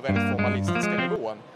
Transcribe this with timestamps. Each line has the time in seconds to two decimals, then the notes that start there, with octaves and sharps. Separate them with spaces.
0.09 G2
0.16 A#3
0.38 G2 G#3
0.68 F3
0.75 A#3
0.83 G#3
0.98 F3 C4